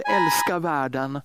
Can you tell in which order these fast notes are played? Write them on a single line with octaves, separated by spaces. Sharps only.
G#5 B5 A#5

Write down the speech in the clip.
älska världen